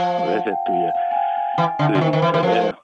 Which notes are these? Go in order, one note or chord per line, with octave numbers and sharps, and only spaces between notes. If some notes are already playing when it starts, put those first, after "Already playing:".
Already playing: F3 A5
F5
F#5
G5
F5
F#5
F5
G#5
G5
G#5
G5
E3 G#5
D3 E5
D3
D#3 C5
D#3 C5
E3 B4
E3
F3 A#4